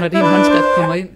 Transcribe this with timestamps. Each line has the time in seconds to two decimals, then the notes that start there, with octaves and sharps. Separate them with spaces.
0.15 E4
0.21 D4 B4
0.49 C5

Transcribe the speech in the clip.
når din håndskrift kommer ja, ind.